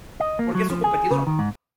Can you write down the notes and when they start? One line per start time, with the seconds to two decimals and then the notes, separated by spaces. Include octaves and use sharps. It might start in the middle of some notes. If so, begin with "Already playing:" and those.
0.20 D#5
0.39 A#3
0.55 F#3
0.70 F3
0.84 G#4
1.11 C#3
1.27 D#3
1.39 G#2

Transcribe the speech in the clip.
porque es su competidor.